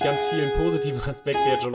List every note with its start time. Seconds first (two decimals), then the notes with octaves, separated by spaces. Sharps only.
0.01 G#4 F#5
1.34 G#4 G#5